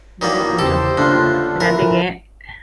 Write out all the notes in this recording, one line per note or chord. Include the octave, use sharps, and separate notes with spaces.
G2 D#3 G3 A#3 E4 F#4 C#5
E2 C#3 E3 G4 A4 C5
A2 C#3 A#3 D4 F4 F#6
D3
E3 A4 A#4 E5